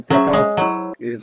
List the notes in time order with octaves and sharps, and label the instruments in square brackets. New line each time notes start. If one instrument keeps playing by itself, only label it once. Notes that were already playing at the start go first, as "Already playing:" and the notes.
[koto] F#3 [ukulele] C#4 G#4 C5 E5
[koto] G#3
[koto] F#3 [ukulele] E4 C5 F#5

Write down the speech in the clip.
tem aquelas. Eles